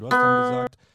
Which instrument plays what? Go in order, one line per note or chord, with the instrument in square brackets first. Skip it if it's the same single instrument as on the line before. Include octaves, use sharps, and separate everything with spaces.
[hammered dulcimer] B3